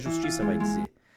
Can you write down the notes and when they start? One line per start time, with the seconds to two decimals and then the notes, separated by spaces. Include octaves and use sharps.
0.05 E3
0.23 F4
0.42 G#3
0.60 G#3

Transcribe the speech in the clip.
justiça vai dizer.